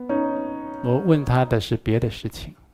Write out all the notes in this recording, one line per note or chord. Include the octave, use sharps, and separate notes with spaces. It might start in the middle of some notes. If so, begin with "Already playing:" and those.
Already playing: B3
C#4 D#4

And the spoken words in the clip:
我问他的是别的事情。